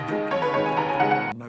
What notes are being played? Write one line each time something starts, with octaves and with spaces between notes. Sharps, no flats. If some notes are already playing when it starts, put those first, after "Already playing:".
Already playing: D#2 D#5
D#3 G#3
D#2 C#5
B4
D#3 G#3 C#5
G#5
D#2 A#5
G#5
D#3 G#3 F#5
F#5